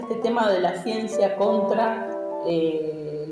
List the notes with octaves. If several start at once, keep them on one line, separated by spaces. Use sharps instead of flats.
C#6
C4
F#4
D5
G3
E4
A5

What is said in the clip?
este tema de la ciencia contra eh,